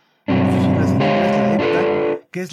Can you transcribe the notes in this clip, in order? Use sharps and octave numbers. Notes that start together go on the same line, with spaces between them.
G2 B2 F#3 C4 D4
G#3 G4 C5 C#5 D#5 F5
D4 F4 F#4 A4 B4